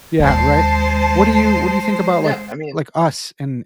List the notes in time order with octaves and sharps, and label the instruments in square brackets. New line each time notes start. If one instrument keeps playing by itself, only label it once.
[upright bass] D#2 [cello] G#3 C5 [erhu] A5